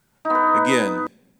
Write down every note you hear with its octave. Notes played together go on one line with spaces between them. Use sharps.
D#4
B3
B4